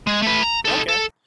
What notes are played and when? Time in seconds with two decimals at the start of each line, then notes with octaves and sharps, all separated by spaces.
0.07 G#3
0.22 A3 B4
0.42 A#5
0.65 D#4 A4
0.89 A4